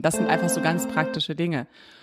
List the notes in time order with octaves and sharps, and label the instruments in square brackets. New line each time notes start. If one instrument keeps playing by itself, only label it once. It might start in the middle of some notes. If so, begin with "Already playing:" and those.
[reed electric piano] A3 [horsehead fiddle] A#3 C4 [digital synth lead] C5